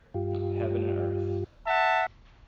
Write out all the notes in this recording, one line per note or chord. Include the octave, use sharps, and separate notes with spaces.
G2 F4 G4
E5 F#5 A5